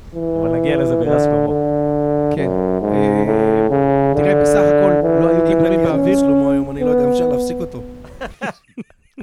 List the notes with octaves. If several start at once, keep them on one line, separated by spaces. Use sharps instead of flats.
E3
D3
D3
F#2
G#2
A2
C#3
D3
E3
C#4
B3